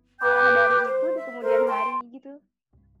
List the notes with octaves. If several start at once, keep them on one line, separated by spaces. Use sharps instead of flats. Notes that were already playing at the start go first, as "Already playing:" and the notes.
B4 G5 D6 G6
C5
E5
A4 A#4 C5
G5 A5 C6